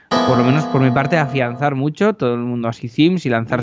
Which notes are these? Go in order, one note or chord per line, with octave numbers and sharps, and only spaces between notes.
F3 G#3 A#3 B3 E4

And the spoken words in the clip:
por lo menos por mi parte, afianzar mucho todo el mundo así Themes y lanzar